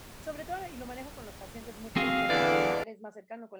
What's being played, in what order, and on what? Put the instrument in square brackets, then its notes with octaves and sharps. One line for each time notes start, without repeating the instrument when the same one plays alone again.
[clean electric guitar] C4 F#4 G#4 [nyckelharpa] F5
[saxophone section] E2 D3 E3 [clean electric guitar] D5